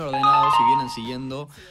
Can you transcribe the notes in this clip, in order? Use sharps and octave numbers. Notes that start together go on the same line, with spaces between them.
G#5
D#6
A5
C6
A#5